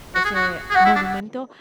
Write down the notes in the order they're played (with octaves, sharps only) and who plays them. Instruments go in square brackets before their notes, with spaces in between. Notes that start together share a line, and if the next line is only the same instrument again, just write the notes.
[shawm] F#4
G#4
F#4
G#4
[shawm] F#4 [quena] F#5
[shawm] E4
D4